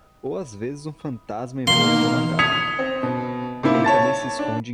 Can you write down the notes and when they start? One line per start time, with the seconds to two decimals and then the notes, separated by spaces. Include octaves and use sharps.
1.67 B2 D#3 E3 A#3 F5 C6
2.39 D#6 G#6 B6 C#7 F7
2.79 C4
3.03 B2
3.63 C3 A#3 E4
3.84 C#5 A5 A6
4.39 D4